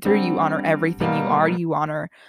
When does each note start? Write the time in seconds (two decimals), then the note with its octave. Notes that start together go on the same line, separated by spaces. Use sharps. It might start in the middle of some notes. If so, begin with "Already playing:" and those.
0.05 D3 G3 C4
1.00 B2 G3 A#3